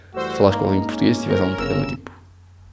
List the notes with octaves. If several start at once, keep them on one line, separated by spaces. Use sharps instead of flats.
E3 G3 A3 F#4 C5 E6
G#3 A#3 D#4 A#5
C#4
D2 E4 A#4 C5
G1 C#3 E6 E7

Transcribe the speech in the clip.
falar com alguém em português se tiveres algum problema tipo